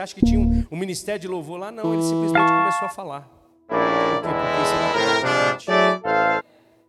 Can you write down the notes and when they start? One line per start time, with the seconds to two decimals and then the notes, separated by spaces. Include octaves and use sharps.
0.22 D1 A#3
1.84 E3
2.35 F5 A5 C#6
3.70 A#1 A2 A#3 C#4 E4 D5
4.22 E2 A2 D3 G#3 E4
4.93 A2 C3 A#4
5.22 C3 F3 G3 G#3 D4
5.68 F#3 A3 E4 G#4 D5
6.04 A1 A4 C5 F5